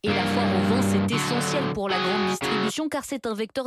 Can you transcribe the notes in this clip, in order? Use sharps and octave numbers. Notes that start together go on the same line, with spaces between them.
G2 A#3
D3 F#3
F#3 G#4
C#3 F#3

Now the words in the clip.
Et la foire au vin, c'est essentiel pour la grande distribution car c'est un vecteur